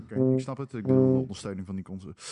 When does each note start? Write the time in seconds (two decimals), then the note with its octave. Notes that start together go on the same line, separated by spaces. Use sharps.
0.16 C3
0.87 C3